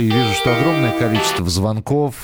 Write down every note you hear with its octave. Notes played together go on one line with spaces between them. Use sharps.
G4 A#4
E4 D#5 F5 C#7
E3 F#3 G4 A5